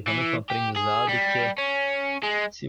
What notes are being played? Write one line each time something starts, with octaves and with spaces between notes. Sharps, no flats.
E3
G4
G#4
G3
C#4
G#3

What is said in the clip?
realmente um aprendizado, que é se